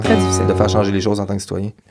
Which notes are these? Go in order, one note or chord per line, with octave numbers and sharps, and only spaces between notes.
F#2 D#5